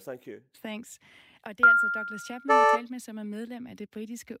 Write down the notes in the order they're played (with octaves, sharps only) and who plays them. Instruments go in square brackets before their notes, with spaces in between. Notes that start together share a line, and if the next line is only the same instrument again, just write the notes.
[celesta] F6
[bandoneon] A4 D5